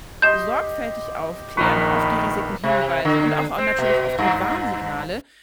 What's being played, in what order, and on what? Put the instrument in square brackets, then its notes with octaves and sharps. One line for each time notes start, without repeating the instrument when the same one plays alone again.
[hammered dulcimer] G4 D#5 C6 [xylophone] G6 E7
[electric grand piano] A#1 C#6 [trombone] D#3 [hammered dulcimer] A#4 B4
[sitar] C3
D3
C4
B2
G2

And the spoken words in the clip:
sorgfältig aufklären, auf die Risiken hinweisen und auch natürlich auf die Warnsignale,